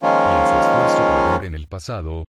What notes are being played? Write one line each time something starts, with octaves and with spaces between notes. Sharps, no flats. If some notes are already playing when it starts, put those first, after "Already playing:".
D#3 F3 G#3 A#3 C#4 F4